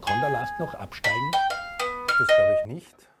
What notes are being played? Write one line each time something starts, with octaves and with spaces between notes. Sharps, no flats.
G#4
B5
G5
F5
B3
F6
D#5